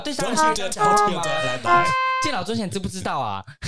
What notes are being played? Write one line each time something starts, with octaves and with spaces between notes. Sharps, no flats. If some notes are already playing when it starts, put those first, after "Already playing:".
D#4
G#4
D#5
F4 C5